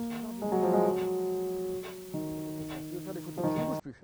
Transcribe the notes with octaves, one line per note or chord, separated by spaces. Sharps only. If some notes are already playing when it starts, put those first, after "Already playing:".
Already playing: A#3
G#3
F#3
F3
G#3
F#3
D#3
F3
D#3
D#3